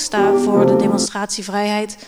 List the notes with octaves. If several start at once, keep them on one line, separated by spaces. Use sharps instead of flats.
E2 G4
C3 F3 A3 C4